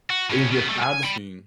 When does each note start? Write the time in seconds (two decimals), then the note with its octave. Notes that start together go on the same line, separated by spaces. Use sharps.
0.10 F#4
0.30 A2 C#4
0.52 C#3 B3
0.69 G3 A3
0.84 G#5
1.04 G5 B5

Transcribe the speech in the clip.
engessada, Sim.